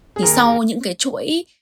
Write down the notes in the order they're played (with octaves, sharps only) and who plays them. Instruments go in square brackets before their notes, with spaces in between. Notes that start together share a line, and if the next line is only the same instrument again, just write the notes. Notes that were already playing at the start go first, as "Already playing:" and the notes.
[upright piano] G#4
D#2 A#4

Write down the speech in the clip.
Thì sau những cái chuỗi